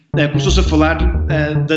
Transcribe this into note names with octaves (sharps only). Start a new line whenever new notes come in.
D3
C#3
B1
D#2
B1
D#2
D3
D3